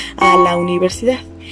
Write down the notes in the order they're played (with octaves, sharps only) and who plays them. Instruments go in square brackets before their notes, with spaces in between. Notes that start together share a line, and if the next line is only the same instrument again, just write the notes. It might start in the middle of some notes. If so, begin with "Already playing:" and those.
[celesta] F4 G5 C#6 C#7